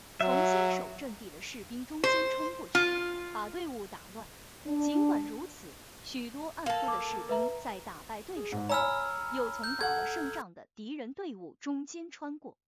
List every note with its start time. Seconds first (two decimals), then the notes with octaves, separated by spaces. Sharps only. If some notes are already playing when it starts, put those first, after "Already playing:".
0.21 F#3 E5
2.04 C5
2.75 F4
4.67 D4
6.66 A#3 A4
6.86 A5 D6
7.29 B4 E5 A#5
8.36 G#4
8.52 G#2
8.69 C#5 G#5 A#5 B5 E6 F6
9.64 G6
9.81 A4 F#5 G#6